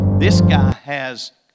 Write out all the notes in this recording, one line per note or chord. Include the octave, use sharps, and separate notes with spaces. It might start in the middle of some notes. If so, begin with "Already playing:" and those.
Already playing: G1 F2
F3